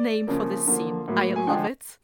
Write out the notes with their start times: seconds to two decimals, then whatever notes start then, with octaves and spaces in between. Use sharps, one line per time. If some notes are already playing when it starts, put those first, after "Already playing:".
Already playing: D5
0.27 C#3 F3 A#3
0.67 D3 F3 A#3
1.08 A2 F#3 A#3
1.36 G#5
1.47 D3 F3 G#3 G5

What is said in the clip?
name for this scene. I love it.